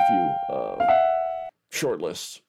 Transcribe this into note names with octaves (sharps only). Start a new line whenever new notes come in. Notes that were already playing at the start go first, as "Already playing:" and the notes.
Already playing: F5 G5
F5
E5 F#5